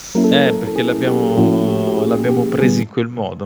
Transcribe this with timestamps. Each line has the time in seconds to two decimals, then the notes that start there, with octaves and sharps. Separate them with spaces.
0.15 F#3 A#3 C#4 E4 A#4
0.24 A4
0.34 A#4
0.46 A4
0.67 A4
0.76 G#4
1.07 G4
1.37 A2 F3 A#3 C#4 E4 F#4
1.68 G4
1.87 G4
1.98 G#4
2.30 G4
2.60 D3 G3 B3 G#4